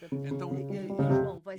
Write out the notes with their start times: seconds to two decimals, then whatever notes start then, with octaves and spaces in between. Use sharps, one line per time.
0.12 C#3
0.31 C#3
0.51 C#3
0.70 G3
0.90 G3
0.99 C#3
1.09 F2 C3